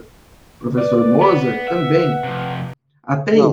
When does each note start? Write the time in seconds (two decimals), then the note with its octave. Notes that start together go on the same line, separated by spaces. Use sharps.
0.78 B4 D5
1.22 B3 B4
1.68 E5 F#5
2.24 C3 F3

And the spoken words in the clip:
O professor Moser também. Até Não.